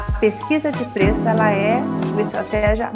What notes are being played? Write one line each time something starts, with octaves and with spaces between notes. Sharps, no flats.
E3 G#3 C4 D4 E4 F#4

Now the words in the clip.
pesquisa de preço ela é uma estratégia